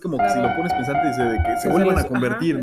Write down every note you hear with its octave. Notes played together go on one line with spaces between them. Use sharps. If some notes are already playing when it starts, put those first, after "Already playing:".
F5
F#5
F#5
F5
F#5
F5
F#5
F#5